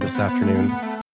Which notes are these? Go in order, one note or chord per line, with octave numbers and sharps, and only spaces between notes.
C4
B3
B3
A3
B3
B3
A3